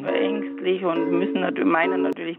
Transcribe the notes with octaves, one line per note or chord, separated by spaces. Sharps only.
C#4 F4 A#4 C#5
C#4 E4 A4 C#5
C#4 F#4 A4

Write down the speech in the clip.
überängstlich und müssen natürlich, meinen natürlich,